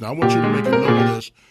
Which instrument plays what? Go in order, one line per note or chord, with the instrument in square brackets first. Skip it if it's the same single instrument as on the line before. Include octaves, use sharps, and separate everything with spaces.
[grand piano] A#2 G4
G#3
C4
A#4
A#2 G#4
G4